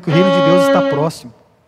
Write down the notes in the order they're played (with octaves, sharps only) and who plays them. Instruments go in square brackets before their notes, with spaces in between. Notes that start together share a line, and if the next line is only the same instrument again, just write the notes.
[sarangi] C#4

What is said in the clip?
que o reino de Deus está próximo.